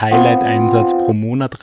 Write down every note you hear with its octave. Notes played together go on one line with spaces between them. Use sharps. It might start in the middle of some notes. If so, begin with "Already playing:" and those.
B3 C4 F4